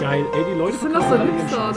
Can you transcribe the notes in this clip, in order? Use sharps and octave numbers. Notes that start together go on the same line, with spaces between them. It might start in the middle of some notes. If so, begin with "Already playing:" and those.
Already playing: F2 D#3 G3 C5
A#4
C5
D2 C3 F3 A3 C4 G5